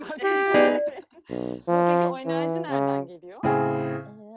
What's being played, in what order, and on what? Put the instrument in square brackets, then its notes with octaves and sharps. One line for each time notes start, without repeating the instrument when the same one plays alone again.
[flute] G4
[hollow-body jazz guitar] B3 D#4 G#4 [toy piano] D5
[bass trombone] B1
F3
E3
C#3
[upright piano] A2 C#3 C4 G#4